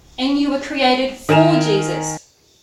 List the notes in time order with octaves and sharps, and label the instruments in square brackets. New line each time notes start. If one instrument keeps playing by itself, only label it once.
[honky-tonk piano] D#3 A#4 G#5 E7 F7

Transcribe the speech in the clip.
and you were created for Jesus.